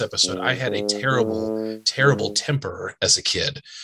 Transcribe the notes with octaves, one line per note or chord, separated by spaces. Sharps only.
F#2
G#2
A2
G#2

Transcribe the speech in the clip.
episode, I had a terrible, terrible temper as a kid.